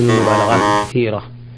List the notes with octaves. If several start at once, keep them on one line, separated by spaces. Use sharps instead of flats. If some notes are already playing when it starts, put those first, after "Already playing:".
A2
F#2
G#2
F#2
G#2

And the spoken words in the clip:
المبالغات الكثيرة